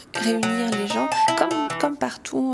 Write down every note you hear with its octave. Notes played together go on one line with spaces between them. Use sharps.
F3
F#3
F#3
D#4
A5
E4
A3
E3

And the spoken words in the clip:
réunir les gens, comme, comme partout.